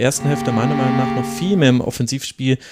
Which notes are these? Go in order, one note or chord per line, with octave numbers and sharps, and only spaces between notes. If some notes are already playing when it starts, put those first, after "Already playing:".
C#3 A#3 G4